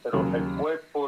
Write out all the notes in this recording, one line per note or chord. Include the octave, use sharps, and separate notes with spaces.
D#2 C#3 F#3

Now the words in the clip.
pero el cuerpo,